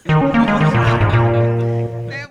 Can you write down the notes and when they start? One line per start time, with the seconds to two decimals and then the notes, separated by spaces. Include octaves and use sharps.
0.09 D#3
0.21 C#4
0.34 A#3
0.48 G#3
0.61 D#3
0.74 A#2
0.87 A#2
1.01 G#2
1.13 A#2